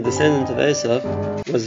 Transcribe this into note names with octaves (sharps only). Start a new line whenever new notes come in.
G2 D3 G3 C4 B5
G#5
G5
D#5
D5
G#1 G2 D3 G#3 D5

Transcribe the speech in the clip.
descendant of Esav, was